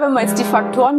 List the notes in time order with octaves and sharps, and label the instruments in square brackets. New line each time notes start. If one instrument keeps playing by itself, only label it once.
[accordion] G2 E3 G3 [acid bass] F3 [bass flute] G#3 [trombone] G4